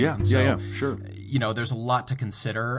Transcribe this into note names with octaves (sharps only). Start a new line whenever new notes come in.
G2 F4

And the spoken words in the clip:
Yeah, and so, yeah, yeah, sure. You know, there's a lot to consider.